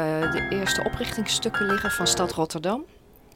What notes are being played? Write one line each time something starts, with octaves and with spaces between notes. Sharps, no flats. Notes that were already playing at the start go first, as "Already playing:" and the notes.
C#2 C3 F3 F6 G#6
G#6 C7
G6 A#6
F6 G#6
E6 G6
F6 G#6
C2 A#2 F3 A#3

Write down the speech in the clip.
de eerste oprichtingsstukken liggen van Stad Rotterdam.